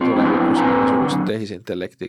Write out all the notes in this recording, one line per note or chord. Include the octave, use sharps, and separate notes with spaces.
C4 F4
F3 B3 C4 D4 E4
A#2 C4 B4 G#5 A#5
F#2 D3